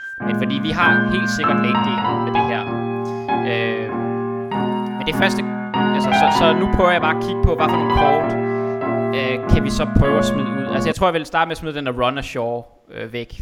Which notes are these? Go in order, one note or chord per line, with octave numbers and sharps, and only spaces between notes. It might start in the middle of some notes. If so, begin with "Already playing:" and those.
Already playing: G6
A#2 G#3
A#2 G#3 G6
A#2 G#3 E6
A#5
A#5
A#2 G3 B5
G#5
A#2 G3
A#2 G3 G#5
A#2 G3
B2 G#3 A#5
B2 G#3
B2 G#3 A#5
E5
G5
G#5
A#5
B2 G#3 B5
A#2 G3
A#2 G3
A#5
B5
B5
G5
E5
A#2 G3
A#2 G3 E5
A#2 G#3
A#2 C#5
G#3
A#2 G#3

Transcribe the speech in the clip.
Men fordi vi har helt sikkert late gamet med det her. Øhm, men det første, altså, så, så nu prøver jeg bare at kigge på, hvad for nogle kort øh, kan vi så prøve at smide ud. Altså jeg tror, jeg vil starte med at smide den der Run Ashore øh, væk,